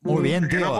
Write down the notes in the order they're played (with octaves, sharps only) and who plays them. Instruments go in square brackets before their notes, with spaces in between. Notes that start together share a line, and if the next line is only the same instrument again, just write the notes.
[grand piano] F3